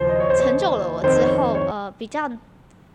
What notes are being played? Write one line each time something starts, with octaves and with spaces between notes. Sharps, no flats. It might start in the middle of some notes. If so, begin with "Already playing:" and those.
Already playing: D#2 C#3 F3 C5
D#5
C#5
C5
C#5
F2 D#3 C5
C#5
C#5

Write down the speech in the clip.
成就了我之后呃比较